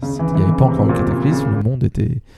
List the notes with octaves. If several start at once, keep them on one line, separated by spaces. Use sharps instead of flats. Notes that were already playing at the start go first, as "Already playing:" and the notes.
C#3
E3
E3
C#3
C3
C3
A#2
C3
C#3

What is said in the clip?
il n'y avait pas encore eu Cataclysme le monde était